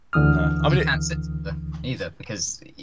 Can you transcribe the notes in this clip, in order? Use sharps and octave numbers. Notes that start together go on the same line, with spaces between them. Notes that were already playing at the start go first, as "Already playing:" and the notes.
D2 D3 E3 D#6 F6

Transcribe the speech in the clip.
No, I mean, you it, can't sit together either because